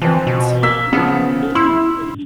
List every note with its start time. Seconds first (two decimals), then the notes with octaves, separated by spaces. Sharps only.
0.02 E3 F3 C4
0.27 B2
0.63 A#3 E6 B6
0.93 C#3 F3 B3
1.55 E4 C6 E6